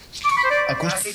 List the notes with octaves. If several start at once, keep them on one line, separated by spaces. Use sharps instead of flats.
D6
C#6
B5
C5
D5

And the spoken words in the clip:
Acústico.